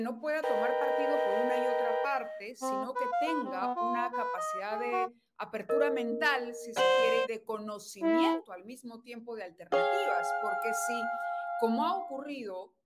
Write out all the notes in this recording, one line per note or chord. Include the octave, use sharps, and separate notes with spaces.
A#4 B4 D#5 G5
C4
B4
F5
B4
C4
B3
F4
B4
D#5
G#4
F#4
A#4 D#5
C5 D5 F#5 F#7
E4
G#4 C#5 F5 G5 G#5 F6